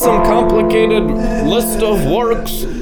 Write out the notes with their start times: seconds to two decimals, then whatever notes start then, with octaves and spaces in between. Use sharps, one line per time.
0.01 E3 F3 A3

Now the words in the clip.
some complicated list of works.